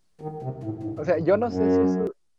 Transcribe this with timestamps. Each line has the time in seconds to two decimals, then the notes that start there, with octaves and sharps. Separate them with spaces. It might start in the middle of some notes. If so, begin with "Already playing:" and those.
0.21 D#3
0.43 C3
0.64 A2
0.83 G#2
0.99 F#2
1.15 G#2
1.30 G#2
1.45 F#2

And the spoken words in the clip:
O sea, yo no sé si eso.